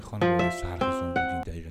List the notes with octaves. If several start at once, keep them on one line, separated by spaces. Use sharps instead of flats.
F3
E5
C4
F#5